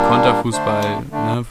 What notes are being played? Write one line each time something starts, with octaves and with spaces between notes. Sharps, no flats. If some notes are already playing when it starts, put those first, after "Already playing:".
Already playing: A#2 G3 A#3 D4
D3 A3 D4 C5
D3 A3 D4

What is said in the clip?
Konterfußball, ne,